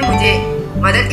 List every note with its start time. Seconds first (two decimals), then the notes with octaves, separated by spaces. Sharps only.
0.03 F#5
0.13 A5
0.24 A4